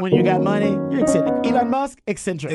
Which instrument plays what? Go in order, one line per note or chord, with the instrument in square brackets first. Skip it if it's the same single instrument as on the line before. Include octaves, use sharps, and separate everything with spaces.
[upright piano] D#3 F#3 A#3 [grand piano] B3
[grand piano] C#4
C#4
D#4
C#4
B3
A#3